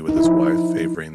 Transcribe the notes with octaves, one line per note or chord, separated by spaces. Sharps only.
D#4
E4
F3